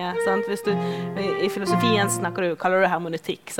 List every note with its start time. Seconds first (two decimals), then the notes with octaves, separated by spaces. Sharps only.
0.13 A#4
0.65 C3 F3 G#4
1.17 G4
1.66 A#2 F3 F4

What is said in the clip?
er. Du, I filosofien snakker du, kaller du det hermonetikk.